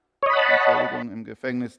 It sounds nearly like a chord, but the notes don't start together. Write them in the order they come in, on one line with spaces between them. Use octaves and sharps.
C#5 D#5 B5 F#5 A5